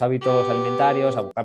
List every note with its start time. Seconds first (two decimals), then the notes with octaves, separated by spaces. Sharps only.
0.21 B3 G4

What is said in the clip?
hábitos alimentarios, a buscar